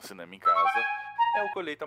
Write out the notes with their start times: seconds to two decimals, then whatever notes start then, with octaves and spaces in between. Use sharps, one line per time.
0.45 E6
0.55 C#6
0.65 G5
0.74 G#5
1.19 A#5
1.33 G#5